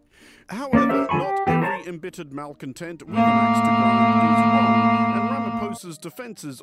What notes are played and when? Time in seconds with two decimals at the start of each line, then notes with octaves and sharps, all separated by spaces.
0.73 A#3 C#4 D5 D6
0.89 C#4 G4 A#4 C5 E5
1.09 D3 F3 G#5 B5 C#6
1.22 G4
1.47 E3 B3 G4
1.62 A#4 C5 C#5 A5 A#5
3.10 A2 A#3